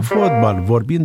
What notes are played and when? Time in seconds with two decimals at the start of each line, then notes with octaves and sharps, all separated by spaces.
0.11 G3
0.16 B2
0.21 A#3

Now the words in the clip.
uh-huh. fotbal, vorbind